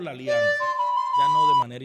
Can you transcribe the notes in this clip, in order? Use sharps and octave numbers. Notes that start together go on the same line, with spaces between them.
D5
C6
B5
C6
B5